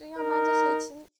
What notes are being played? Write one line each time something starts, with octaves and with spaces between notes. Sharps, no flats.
D#4 A#4